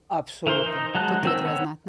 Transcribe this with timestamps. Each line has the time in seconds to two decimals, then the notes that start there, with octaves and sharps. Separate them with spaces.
0.47 E3 A#4 C5 C6
0.66 D#4
0.95 F#3 G#3 A5 F#6
1.23 D#3 C4 E6
1.45 B3 C#5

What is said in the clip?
Absolutno. Tudi to je treba znati.